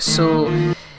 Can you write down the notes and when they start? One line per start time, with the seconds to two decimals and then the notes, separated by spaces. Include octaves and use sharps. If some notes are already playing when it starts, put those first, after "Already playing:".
0.07 D#3 A3
0.33 A#3
0.46 D#3 F3